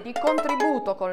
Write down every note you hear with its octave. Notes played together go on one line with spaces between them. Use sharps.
F5
C5
E5
B5
G#4